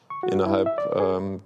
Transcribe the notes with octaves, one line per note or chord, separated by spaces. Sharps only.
C#6
F#4
E4
E5
D5
G#4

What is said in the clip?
innerhalb ähm,